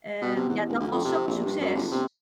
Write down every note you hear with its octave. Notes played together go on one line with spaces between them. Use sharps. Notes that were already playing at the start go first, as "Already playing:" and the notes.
B2
C3
E2
F1
D2
F2
C3
A#1
G2
F#2
G1
C3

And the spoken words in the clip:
Ja, dat was zo'n succes.